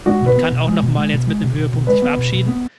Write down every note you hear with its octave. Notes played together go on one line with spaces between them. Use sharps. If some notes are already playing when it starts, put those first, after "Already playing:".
G#3 F#4
B2
B4
B3
B2
G#3
B2
G#3
B2
G#3
B2
B2
B2
G#3 B4
B3
B2
B2
B3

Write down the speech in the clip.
und kann auch noch mal jetzt mit einem Höhepunkt sich verabschieden.